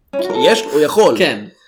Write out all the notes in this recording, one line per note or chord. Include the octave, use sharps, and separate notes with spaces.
C#4
E4
F#4
A#4
A4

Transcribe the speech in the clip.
יש הוא יכול כן.